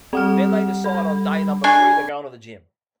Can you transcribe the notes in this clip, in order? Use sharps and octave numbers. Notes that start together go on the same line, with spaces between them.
G3 C4 F#5 F6
A4 B5
D4 G#4 G#5 C#6